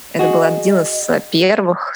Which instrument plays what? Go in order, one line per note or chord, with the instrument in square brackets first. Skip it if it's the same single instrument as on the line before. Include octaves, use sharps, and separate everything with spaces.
[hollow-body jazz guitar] F#4 G#4 [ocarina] D#5